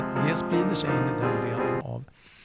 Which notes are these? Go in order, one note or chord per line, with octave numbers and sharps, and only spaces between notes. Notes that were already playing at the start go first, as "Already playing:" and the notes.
Already playing: C3 F3 G#3
C3 F3 G#3
D3 F3 A#3 D#4
D3 F3 A#3 D#4
B2 G3 C4 F4 G#4
B2 G3 C4 F4 G#4